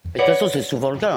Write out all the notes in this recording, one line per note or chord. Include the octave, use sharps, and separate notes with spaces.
B4 C#5 D5 F#5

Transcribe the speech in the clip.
Mais De toute façon, c'est souvent le cas.